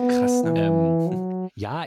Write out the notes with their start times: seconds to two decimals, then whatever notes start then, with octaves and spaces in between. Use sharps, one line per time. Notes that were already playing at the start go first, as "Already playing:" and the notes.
Already playing: B3
0.43 E3
1.07 F#3